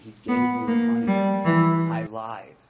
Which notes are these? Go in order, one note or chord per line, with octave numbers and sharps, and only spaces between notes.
B3
A#3
G3
E3